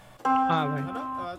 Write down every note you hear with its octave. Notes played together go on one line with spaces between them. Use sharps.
C4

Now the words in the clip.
हाँ भाई। है ना?